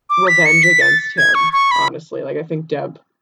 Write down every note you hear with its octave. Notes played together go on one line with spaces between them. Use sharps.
D6
B6
C#7
B6
A6
G#6
C#6
C#6
B5